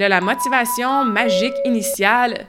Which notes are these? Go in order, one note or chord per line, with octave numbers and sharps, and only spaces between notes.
B5
E6
C#5